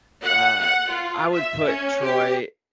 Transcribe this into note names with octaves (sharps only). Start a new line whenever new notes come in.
F#5
F#5
F4
E5
C#4
G4